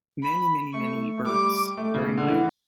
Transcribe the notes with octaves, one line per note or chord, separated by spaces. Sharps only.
B5
A3 C#6
A3
G3 D6
A3
C#3
D3
E3